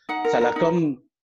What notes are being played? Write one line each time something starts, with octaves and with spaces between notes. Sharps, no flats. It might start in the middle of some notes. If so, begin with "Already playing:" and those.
D#4 F#5
A#4
A#4
D#4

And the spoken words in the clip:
ça l'a comme...